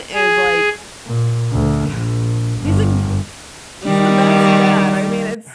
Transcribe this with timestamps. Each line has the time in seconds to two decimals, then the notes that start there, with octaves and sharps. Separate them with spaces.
0.13 G#4
1.06 A#2
1.51 D2
1.90 A#1
2.60 G1
3.84 D#3 G3